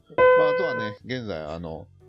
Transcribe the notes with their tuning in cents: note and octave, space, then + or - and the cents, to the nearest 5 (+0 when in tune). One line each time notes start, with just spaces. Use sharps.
B4 +40